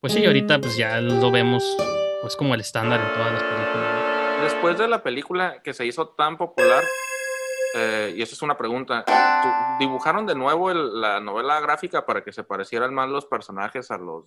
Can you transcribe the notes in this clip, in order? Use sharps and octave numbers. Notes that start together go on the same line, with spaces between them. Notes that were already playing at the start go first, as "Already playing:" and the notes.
G#3
C5
G4
D5
A#2 F3 A3 C#4 D4 A4
C5 G#6 E7
C4 D4 F#4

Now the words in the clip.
Pues sí, ahorita pues ya lo vemos, pues como el estándar en todas las películas. Después de la película que se hizo tan popular, eh, y esa es una pregunta, ¿dibujaron de nuevo la novela gráfica para que se parecieran más los personajes a los